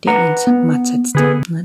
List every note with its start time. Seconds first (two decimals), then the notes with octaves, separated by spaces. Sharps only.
0.07 B4 F#5 A#5
0.47 B3
1.15 D3 B3 G#4 B4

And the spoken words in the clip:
D1 matt setzt. Ne,